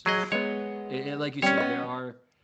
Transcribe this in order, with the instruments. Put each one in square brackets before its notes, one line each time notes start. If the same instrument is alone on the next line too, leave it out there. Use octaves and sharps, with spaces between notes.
[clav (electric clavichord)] F#3 G#4 D#5
[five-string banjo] G#3 B3 [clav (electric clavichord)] C#5
[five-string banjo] G3 C4 [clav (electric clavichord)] C#4 C#5
[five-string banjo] B3 D#5